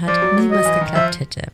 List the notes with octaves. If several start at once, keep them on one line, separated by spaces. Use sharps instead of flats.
F3 D5
F#3
F#3
F#3 D#5
E3
D#3
F3 E5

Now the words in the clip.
hat, niemals geklappt hätte.